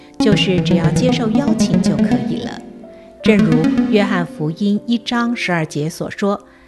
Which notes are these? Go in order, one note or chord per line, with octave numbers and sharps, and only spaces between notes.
C#4
E3
E3
F#3
D#3
E3
B3
B3
A3
G#3
F#3
G#3
A3
B3
G#3
A3
B3
C#4
B3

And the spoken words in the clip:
就是只要接受邀请就可以了。正如约翰福音一章十二节所说